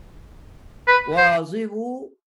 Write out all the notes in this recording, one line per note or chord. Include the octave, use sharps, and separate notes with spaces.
B4
C5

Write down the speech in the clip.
واظبوا